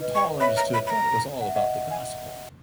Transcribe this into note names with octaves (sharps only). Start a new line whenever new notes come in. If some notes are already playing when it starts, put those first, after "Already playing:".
Already playing: B4 D#5
C#6
C#5 E5 B5
A#5
B5
B5
A#5
F#5
E5
D#5 F#5
G#5